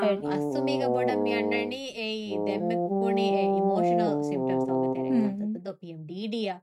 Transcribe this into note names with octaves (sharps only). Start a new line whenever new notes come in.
D3
C3
B2
G#2
G#2
F3
G3
F3
D3
C3
C3
C3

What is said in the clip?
އައްސުމީގެ ބޮޑަށް މިއަންނަނީ އެއީ ދެންމެއް ބުނީ އެ އިމޯޝަނަލް ސިމްޓަމްސް ތަවުގެ ތެރެއް ކަތަ ＰMDD